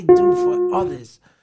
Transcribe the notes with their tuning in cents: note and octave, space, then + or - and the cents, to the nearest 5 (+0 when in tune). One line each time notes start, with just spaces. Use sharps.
F4 +40